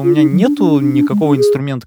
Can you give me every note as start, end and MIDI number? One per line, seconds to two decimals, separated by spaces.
0.04 0.15 65
0.16 0.26 63
0.32 0.43 54
0.45 0.57 62
0.57 0.77 62
0.80 0.91 62
0.93 1.06 62
1.11 1.20 56
1.24 1.36 62
1.38 1.53 68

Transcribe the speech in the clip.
у меня нету никакого инструмента,